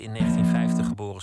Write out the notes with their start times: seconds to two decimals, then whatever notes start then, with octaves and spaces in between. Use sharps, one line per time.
0.20 F3 A#3